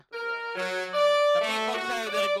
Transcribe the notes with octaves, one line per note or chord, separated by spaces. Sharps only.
A#4
F#3
D5
A3
F#4
D5